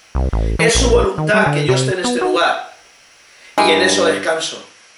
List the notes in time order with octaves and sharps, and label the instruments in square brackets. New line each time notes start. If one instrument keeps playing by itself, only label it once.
[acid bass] C2
A1
E3
A#1
D#3
G3
D3
C3
B3
F#4
[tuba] G2 [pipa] G#3 [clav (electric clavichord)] E4 G4 A#4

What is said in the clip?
Es su voluntad que yo esté en este lugar. Y en eso descanso.